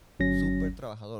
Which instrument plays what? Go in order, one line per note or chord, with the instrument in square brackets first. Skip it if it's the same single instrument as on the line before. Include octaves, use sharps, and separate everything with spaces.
[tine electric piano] G1 F#3 C#4 A#6